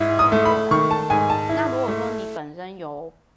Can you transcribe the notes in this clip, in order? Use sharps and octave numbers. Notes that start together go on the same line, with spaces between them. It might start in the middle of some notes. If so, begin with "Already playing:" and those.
Already playing: G#2 E4
D#6
A3
B5
D#3 C#6
A5
G#2 G#5
A5
E4
A3